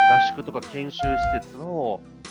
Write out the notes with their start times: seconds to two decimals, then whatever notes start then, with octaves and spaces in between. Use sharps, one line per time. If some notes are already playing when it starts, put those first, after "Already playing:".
Already playing: G5
1.00 F5